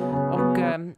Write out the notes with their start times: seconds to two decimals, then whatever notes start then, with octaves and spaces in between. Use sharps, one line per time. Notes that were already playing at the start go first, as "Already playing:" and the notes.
Already playing: C#3 F#3 B3
0.12 C#3
0.36 F#3 B3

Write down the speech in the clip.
och eh,